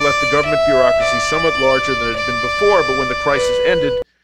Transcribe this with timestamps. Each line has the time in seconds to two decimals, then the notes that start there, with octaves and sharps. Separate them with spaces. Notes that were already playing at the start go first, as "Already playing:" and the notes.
Already playing: D5
0.45 E5
1.02 D5
2.16 D5
3.31 B4